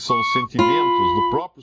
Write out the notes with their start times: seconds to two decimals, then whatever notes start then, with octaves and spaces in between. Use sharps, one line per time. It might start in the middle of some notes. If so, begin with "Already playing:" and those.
0.09 C#6
0.59 F4 B5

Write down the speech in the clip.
são os sentimentos do próprio